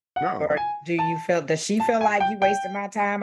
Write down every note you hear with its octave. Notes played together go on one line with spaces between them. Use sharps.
F#5
G#5
A5
A5
G#5
G5
G5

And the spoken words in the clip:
No. Or do you feel does she feel like you wasted my time?